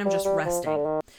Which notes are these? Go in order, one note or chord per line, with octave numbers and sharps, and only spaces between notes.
G3
G3
F3
D#3
D3
D#3